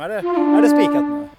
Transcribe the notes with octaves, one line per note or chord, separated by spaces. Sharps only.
F4
F4
D4